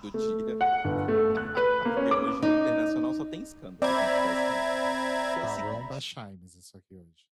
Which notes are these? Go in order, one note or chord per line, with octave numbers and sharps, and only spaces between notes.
A3
F#5
G1
A3
F#6
B4
A#3
C#4
D6
D#4
C4 D5 E5 A#5 B5 G#6